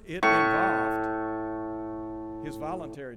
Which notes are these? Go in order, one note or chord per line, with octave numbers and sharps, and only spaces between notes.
A2 C#6